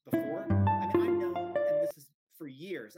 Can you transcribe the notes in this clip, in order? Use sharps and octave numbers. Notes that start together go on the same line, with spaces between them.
E4
G2
A5
F4
F4
F5
D5